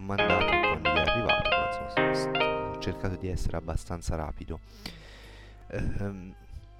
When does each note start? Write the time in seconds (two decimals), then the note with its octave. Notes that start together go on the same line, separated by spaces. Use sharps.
0.18 G#2 F3 G#3 D#5 G#5
0.30 C5 F5
0.41 A#4 D#5
0.48 G#4
0.52 F4
0.63 G#4 C5
0.85 C5 F5
0.96 D#5 G#5
1.07 D#5 G#5
1.29 D#5 G#5
1.45 D#5
1.52 C5 F5
1.97 C3 D#3 C4 D#4
2.35 F5
2.40 A#4 D#5